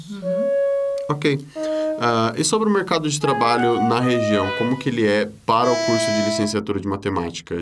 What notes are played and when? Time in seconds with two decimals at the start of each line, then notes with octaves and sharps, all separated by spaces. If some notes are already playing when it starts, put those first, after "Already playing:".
0.24 C#5
1.56 D#4
3.22 G#4
3.57 F#5
4.00 D#5
4.43 B4
5.62 E4